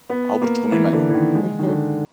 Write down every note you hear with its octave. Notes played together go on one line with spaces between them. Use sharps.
B3
A#3
E3
D3
E3
D#3
G#3
D#3
D3